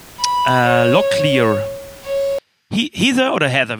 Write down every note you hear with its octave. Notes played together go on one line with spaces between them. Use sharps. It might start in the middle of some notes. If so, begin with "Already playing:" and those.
B5
C#5
C#5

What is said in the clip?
Äh, Locklear. He Heather oder Heather?